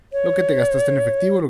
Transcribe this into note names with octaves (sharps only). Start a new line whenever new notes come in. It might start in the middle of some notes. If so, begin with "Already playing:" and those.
C#5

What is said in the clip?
lo que te gastaste en efectivo, lo